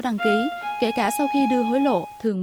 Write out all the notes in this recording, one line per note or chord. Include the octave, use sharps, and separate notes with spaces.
F5
G#5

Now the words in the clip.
đăng ký, kể cả sau khi đưa hối lộ, thường